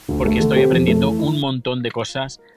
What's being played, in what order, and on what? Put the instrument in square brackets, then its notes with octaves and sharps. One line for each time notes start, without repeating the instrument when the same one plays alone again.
[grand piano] D2
A3
D3
C4 G4
F2
A3
E3
E4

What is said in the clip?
porque estoy aprendiendo un montón de cosas